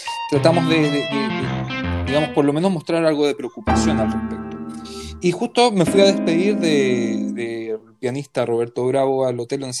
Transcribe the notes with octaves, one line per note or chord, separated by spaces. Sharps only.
A#5
C3
C4
D#3
E5
A3
F3
C2
C4
F2
B3
D#2 A2 G4 G5 E6
G#3 C4 C#4 D#4 E4